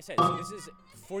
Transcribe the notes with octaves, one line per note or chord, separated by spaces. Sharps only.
B2 E3 F3 D6 D#6